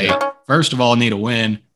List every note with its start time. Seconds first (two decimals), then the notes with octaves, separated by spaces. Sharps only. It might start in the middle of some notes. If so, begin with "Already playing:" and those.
0.09 D#3 C#4
0.21 C#4